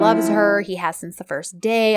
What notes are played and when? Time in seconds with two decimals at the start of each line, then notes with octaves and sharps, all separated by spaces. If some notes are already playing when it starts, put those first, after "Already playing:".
Already playing: F3 C4 E4